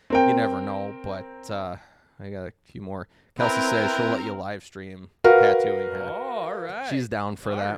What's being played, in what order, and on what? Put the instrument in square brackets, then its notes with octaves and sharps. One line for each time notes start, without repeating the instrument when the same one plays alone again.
[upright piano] C4 A#4 G5
[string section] C4 A#4 [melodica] E4 B4 G5
[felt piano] F#4 A#4 B4 F5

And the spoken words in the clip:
you never know. But uh, I got a few more. Kelsey says she'll let you live stream tattooing her. Oh, all right. She's down for that.